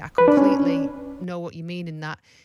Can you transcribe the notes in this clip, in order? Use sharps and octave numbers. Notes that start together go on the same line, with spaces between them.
B4
D4
C#4